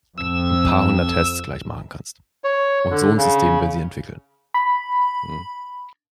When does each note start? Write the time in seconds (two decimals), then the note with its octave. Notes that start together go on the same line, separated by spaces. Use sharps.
0.18 F2 E6
2.44 C#5
2.90 D3
3.17 C#3
4.54 B5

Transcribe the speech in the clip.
ein paar hundert Tests gleich machen kannst. Und so ein System will sie entwickeln. Mhm.